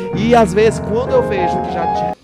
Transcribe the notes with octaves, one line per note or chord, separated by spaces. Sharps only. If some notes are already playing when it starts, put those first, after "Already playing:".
Already playing: F#3 A#4
D#2
F1
D#2 G#4 C5
F5 G#5
F#3
F#5
G#5
D#5 F#5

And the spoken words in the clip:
E às vezes, quando eu vejo que já, ti-